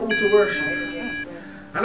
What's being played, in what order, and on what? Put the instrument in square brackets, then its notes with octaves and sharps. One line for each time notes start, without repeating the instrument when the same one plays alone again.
[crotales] G#6 D7 F#7